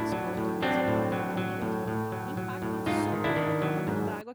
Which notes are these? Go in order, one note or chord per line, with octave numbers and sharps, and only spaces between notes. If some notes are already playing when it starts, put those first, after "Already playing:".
Already playing: A2 D4 E4
F#3
A2
F#3 C4 D4
A2
F#3
F#3
A2
A2
F#3
F#3
A2
G#2 D#4 F4
D#3
D4 E4
D#3
F#3
G#2